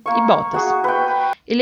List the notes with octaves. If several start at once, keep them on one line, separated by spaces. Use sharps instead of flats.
A#3 C#6
F#4 G#4
B4 G5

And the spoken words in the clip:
e botas. Ele